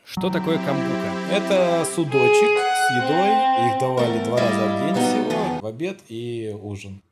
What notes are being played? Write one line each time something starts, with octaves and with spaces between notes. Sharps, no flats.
F#3 C4 E4 G4
G#4
F#5
C4
E2 A3 A#4
G3 E4 D#5 F5
F#3 G3 B3 D#4
E2 D#3 F3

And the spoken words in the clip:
Что такое камбука? Это судочек с едой. Их давали два раза в день всего, в обед и ужин.